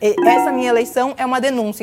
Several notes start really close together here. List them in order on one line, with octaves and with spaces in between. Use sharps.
F4 D4 E4 F#5 B4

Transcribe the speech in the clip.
essa minha eleição é uma denúncia.